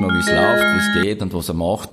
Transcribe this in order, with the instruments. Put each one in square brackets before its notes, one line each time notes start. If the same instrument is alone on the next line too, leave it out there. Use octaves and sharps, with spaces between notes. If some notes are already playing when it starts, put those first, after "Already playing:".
Already playing: [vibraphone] G#3
[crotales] F6
[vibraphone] F4 G#4 D#5 [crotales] A#6
[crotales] G#6
[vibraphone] G#3 [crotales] F6
[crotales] G#6